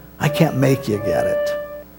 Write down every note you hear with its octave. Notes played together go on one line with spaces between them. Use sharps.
G#2 E3 D5
F#2 C#3 F#3 C#5
G#2 E3 D5
D2 D3 F#3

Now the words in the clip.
I can't make you get it.